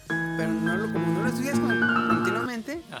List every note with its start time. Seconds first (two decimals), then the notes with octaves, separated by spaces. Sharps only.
0.10 E3 G#6
0.39 A2
0.66 A2 G6
0.95 E3
1.24 A#2
1.53 A#2
1.70 G6
1.81 A#2 F#6
1.89 F6
1.96 E6
2.10 A#2 E6
2.24 F6